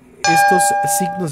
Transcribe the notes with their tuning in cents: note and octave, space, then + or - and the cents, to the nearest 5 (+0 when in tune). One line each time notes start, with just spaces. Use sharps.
D5 +0 G5 +45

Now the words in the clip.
estos signos